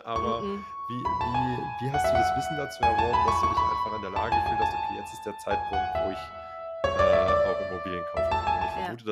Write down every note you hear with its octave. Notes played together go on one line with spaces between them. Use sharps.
C#6
B5
A5
G#5
F#5
E5
F#5
G#5
A5
B5
C#6
C#6
B5
A5
G#5
G#5
A5
G#5
F#5
E5
C#5
D5
E5
D5
E5
A5
G#5
A5